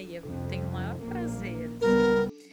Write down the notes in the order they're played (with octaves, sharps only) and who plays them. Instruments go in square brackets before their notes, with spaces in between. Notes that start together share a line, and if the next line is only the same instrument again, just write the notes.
[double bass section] C2 F2
A#1 A#3
[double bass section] C#2 G3 B3 [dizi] A#4